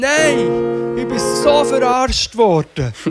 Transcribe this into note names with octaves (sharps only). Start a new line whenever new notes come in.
C#3 F3 A#3 A#4
C#3 F3 A#3 G#4 C5
A#4
A#4